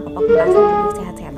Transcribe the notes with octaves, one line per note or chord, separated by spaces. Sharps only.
A4
A#4
E5
F#4
G#4